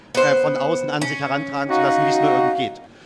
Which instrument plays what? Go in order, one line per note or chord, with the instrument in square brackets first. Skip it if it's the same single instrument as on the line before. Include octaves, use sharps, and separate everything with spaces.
[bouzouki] B3 C5
C#4
[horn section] D#4 F#4 [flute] F5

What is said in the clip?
äh, von außen an sich herantragen zu lassen, wie es nur irgend geht.